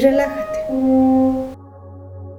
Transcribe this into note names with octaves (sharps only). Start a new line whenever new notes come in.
D#5
C4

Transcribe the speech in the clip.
relájate.